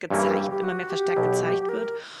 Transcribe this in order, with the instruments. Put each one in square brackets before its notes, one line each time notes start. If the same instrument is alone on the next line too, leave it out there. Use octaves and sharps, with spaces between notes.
[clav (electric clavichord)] G2 E3 G3 A#3 C#4 [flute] G4
[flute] A#4
G4
G4
F#4
G4
[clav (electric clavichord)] B1 B2 F#3
[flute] A#4